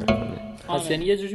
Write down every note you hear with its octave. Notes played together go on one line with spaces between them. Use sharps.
A2